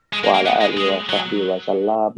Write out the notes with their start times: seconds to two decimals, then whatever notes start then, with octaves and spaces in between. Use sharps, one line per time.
0.13 G#3
0.24 A#3
0.34 A#3
0.45 B3
0.61 G#3
0.77 G#3
1.09 F#3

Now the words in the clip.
wa ala alihi wa sahbihi wasallam.